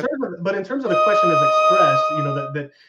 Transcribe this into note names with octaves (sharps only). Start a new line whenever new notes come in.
D#5 D#6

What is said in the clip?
in terms of, but in terms of the question as expressed, you know that that